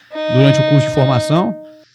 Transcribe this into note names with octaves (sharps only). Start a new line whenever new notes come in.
D#4
D#4